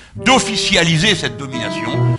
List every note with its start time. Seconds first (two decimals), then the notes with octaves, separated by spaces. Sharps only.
0.17 E2 A#2 G3
0.94 G2 D#3 E3 G#3
1.53 C#3 F#3 G#3 D#4 E4
1.94 B2 A#3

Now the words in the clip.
d'officialiser cette domination.